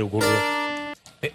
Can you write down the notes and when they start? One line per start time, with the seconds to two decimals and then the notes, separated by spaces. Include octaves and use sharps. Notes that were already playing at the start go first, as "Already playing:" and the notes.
0.21 D4 A#4 D5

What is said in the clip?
ocurrió. Eh,